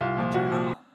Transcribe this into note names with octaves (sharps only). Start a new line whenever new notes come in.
C2 F4
A#2 F3
C2 F#4
A#2 F3